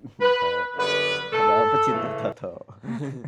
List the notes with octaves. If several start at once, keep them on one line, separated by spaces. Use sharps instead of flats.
B4
F#2 D3 G3 B3 B4
A4
C#3 E3 A3